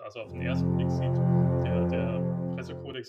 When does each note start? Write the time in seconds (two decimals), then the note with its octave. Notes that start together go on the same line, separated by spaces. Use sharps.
0.24 F2 C3